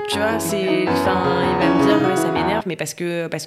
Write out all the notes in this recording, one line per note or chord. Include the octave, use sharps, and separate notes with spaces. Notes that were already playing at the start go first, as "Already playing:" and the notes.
Already playing: G#4
F#2
E3
E3 E4
E3 D#4
F#2 B3
E2 B3
C#3
E2
E3 C#4
C#3 C#4
D#4
C#3 F#4
E3
E2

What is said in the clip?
Tu vois, c'est, enfin, il va me dire ouais ça m'énerve, mais parce que, parce